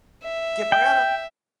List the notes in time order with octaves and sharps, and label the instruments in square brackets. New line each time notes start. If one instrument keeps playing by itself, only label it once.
[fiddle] E5
[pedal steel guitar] G5